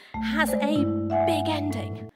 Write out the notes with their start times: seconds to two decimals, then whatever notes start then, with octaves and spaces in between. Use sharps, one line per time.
0.14 B1 A3
0.47 G#3 C5 D5
0.76 G2 E4
1.10 E5 F#5 G#5
1.71 A2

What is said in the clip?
has a big ending.